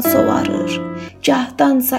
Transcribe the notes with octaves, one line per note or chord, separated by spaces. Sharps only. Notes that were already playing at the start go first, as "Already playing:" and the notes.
G2 E4
G2
F3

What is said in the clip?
sovarır, gahdansa